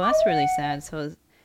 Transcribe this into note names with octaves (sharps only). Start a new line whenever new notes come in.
D6
D#5
E5
F#5